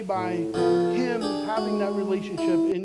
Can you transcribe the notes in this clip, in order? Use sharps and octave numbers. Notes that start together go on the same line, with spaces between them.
A2
C#3 F3 B3 A4
D4 G4 G#4
G#3 F#4
E4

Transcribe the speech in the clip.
by him having that relationship and